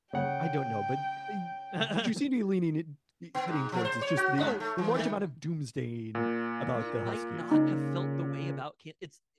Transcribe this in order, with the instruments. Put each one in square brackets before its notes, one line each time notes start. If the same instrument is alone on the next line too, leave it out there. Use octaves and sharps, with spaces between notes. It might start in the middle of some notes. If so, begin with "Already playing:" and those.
[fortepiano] C#3 F#5 [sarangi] G5
[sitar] B3
G#2
F3
C5
C#5
F#4
G2
A3
E3
D#3
[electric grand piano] A#2
[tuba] C#3 [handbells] D#4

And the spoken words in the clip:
I don't know, but uh, you seem to be leaning heading towards is just the Oh, the large that- amount of doomsday about the might Huskies. not have felt the way about can it's